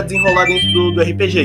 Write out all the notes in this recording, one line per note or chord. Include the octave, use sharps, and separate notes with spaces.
E7
A6
B6
D7
G7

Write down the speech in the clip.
desenrolar dentro do, do RPG.